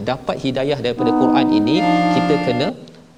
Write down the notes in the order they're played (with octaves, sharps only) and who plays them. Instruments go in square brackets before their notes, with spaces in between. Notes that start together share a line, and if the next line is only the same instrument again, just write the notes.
[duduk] B3 [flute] D#4
[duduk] F3 [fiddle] D4 F5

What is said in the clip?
dapat hidayah daripada Quran ini kita kena